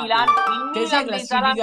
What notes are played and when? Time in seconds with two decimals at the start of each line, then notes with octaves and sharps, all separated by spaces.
0.18 A5
0.27 D6
0.37 G5
0.47 E6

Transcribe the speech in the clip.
Milan, il Milan dei Sarà.